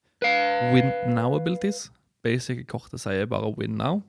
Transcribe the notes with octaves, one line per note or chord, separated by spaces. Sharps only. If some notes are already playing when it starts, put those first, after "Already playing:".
B4 F5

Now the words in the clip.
win now abilities. Basic kortet sier bare win now.